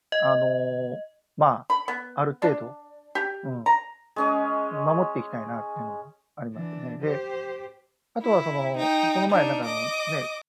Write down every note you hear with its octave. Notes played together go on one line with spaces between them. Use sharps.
D#5
B5
B3
D4
G4
A#5
G#3 C#4 D#5
E3 D4
G4 C5
E4
D#4 G5
D4 D#4
D#5 D6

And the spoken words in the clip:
あの、まあ、ある程度、うん、守っていきたいなっていうのもありますよね。で、あとはその、この前なんかあのね、